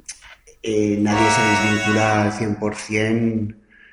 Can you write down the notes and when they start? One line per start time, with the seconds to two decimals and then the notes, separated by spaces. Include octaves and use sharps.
1.10 A#3 F#4 C#5 E5
1.63 E4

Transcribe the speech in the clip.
Eh, nadie se desvincula al 100%,